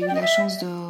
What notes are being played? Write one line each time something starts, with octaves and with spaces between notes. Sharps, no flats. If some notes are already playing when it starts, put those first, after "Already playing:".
D5
G5
D#5
E5